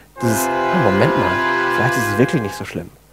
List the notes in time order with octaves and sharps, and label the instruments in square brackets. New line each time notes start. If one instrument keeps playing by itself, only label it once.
[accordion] C3 [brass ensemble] F4 B4 [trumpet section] G4 C5 G#5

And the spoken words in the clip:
dieses, oh, Moment mal, vielleicht ist es wirklich nicht so schlimm.